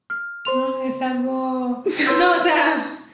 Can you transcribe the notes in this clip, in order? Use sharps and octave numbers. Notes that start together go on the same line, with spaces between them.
F6
C5 C6 F7
E4 B4 C#5 C6 E6 G6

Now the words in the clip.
¿No? Es algo. No, o sea,